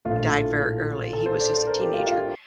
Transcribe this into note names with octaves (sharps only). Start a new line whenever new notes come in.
A#1 A2 A3 F4
A4
C5
D5
C5
A#4
G4
F4
F4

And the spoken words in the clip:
died very early. He was just a teenager.